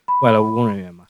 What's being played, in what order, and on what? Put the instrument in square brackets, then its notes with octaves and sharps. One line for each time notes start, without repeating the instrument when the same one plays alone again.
[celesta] B5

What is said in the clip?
外来务工人员嘛。